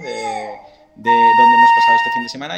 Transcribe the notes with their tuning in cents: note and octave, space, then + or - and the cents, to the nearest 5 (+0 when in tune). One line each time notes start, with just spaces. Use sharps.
A#5 -10